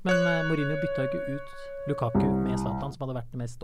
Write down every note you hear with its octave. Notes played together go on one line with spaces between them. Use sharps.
C#5 F#6
C2